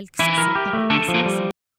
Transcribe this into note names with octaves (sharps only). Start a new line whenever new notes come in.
E3 E4
A#4
G4
A3
D3 A4
F3
A#2
G3